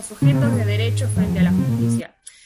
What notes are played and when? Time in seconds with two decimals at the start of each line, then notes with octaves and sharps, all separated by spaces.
0.22 C#3 C#4
0.32 C3 C4
0.42 A#2 A#3
0.53 G#2 G#3
1.16 F#2 F#3
1.27 F2 F3
1.37 F2 F3
1.47 F#2 F#3
1.58 C3 C4
1.68 A#2 A#3
1.78 A#2 A#3